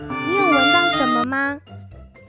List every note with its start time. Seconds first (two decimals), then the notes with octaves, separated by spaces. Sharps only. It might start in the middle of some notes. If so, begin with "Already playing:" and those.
Already playing: D3
0.10 C3 D5
0.38 D3
0.52 F5
0.93 D#3 D#5